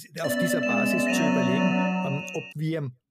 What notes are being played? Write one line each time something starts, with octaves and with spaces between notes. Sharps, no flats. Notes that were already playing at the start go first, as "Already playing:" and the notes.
B3 C#4 D5 E5
G#3 E7
F#3 A#6 D#7 F7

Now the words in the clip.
auf dieser Basis zu überlegen, ähm, ob wir